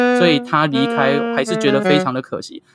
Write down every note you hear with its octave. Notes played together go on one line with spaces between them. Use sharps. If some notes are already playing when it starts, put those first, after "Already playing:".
Already playing: B3
A#3
A3
G#3
F#3